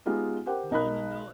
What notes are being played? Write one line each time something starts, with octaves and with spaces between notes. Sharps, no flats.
G#3 B3 D#4 F4 G4
G4 A#4 C5 F#5 G5
B1 D#4 A#4 D#5 B5 F#6